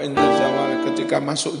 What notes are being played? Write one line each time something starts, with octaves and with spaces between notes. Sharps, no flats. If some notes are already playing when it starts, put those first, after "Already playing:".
A#3 D4 E4 G4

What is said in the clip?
inda zawal ketika masuk